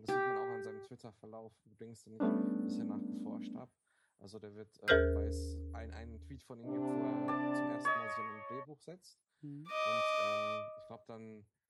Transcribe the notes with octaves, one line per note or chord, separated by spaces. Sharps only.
G4
G3 A3 B3 C#4 D4
D#2 G#4 A#4 C5 F6 G6
C3 D4
D5 A5
C#5 D#5
D#5 D6